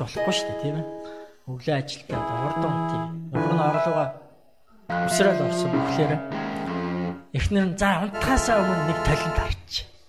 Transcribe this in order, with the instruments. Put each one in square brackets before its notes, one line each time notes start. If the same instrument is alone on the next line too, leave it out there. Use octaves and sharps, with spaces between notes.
[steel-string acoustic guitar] E4 G#4 D#5
[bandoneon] E4 G#4
[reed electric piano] E3
[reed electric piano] D3 E3 F4 [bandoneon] B4 G#5
[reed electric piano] E5
[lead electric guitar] F2 [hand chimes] F5 F#6
[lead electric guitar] F3 [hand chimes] E5
[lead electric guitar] C2 [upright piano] C#3
[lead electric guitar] D#2 G#3
F2
[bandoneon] E2 G#3 F4 A4 E5 F6